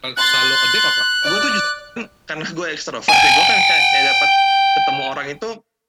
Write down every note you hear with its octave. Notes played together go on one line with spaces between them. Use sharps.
C6 F#6 A6
D5
G5 G#5